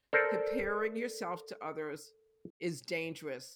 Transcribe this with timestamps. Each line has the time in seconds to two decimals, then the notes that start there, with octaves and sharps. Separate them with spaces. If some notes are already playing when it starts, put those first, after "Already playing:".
0.13 A4 A#4 C5 D5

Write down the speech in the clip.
Comparing yourself to others is dangerous.